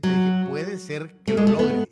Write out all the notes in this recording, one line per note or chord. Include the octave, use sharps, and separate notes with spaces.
F#3
A3
G#3
A3
B3